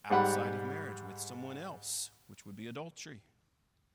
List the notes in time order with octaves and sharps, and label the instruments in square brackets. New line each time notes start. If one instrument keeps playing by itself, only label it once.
[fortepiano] G#2 G3 F#5 B5